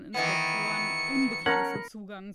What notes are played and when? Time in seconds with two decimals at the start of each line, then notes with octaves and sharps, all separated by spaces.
0.14 D#3 E3 B3 C#7
1.46 C#4 A#4 F#5 A#5 B5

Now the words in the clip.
und Inspektoren unbegrenzten Zugang